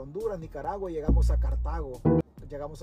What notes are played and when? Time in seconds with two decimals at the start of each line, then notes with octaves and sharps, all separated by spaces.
1.08 A#1
2.05 D#2 E3 B4